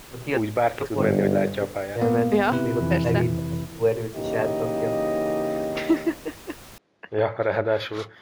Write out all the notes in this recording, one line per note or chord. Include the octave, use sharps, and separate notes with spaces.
G1
G#2 A#3 B3
C3 E4 B4
F2 E3
C#3 E3 A#3 D#4 G4 D#5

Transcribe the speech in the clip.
úgy bárki tud menni, hogy látja a pályát. Elment, ja, és még a világítási erőt is átrakja. ja, ráadásul